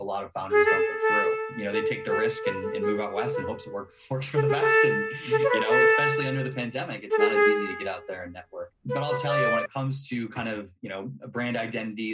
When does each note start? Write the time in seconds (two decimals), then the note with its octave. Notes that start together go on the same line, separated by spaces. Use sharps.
0.51 G#4
0.65 A4
1.01 A4
1.73 A4
2.08 A4
2.44 B4
2.62 A4
2.81 G#4
3.16 A4
3.34 B4
4.35 A4
4.48 G#4
4.60 A4
5.31 A4
5.44 C#5
5.50 B4
5.68 A4
7.11 A4
7.19 G#4
7.33 G#4
8.89 B4
9.08 B4
9.26 D5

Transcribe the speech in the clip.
a lot of founders don't think through. You know they take the risk and, and move out west in hopes it work, works for the best. And you know especially under the pandemic it's not as easy to get out there and network. But i'll tell you when it comes to kind of you know a brand identity